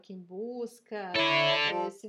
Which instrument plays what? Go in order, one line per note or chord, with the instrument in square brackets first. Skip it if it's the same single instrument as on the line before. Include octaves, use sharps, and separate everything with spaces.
[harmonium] E4 C#5 [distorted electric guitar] A4 D5
[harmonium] F3 A4